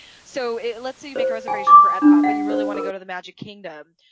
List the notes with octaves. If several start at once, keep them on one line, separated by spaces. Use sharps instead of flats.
C5
G#5
D6
D4
F#5
C5
A#4